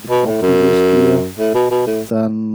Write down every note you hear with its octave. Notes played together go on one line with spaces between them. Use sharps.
B2
A2
F#2
A2
B2
B2
A2